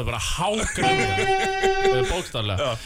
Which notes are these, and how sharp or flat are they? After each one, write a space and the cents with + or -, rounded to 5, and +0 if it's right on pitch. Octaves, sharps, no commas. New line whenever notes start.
G4 -35